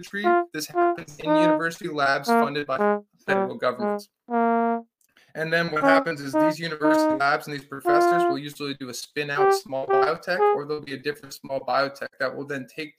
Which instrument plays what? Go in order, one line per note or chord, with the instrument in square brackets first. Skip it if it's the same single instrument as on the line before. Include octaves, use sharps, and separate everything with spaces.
[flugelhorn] F4
F4
D#4
A#3
G#3
G3
G#3
A#3
C#4
D#4
D#4
F4
G4
G4
G#4